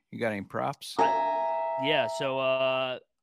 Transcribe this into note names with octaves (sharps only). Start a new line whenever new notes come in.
E5 G#5 A#5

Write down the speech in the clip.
You got any props? I, yeah, so uh,